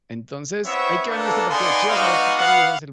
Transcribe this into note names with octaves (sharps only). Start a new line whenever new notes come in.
B3 C4 E4 C#5 E5
A#3 B3 D4 A4
B3 D#4 G#4 D5 G#5 C6
G#3 B3 D#4 F#4 D5 F5
B3 F5 F#5